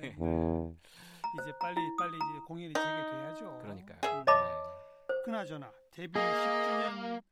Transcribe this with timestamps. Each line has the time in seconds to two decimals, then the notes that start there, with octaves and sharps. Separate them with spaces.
0.19 E2
1.24 A#5
1.38 C5
1.61 A#5
1.77 E4
1.98 D#6
2.21 A#5
2.75 D#4
4.03 G#4 E5
4.27 C#5 D#5 E5 A5 B5 D6
5.09 C5
6.16 A#3 G#4 D#5